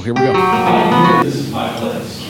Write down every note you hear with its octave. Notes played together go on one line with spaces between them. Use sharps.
G4
F#3
A#3
F3
B3
F#4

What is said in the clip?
Here we go. I hear this is my place.